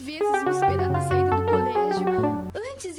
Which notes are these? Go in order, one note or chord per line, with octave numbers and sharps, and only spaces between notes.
G#4
G4
C#3 F#4
G4
F#2
F#4
C#3 F4
F#2 F#4
F#2 A4
A#4
F#3 A4
F#3 G#4
G4
F#3
F#4
A2
D4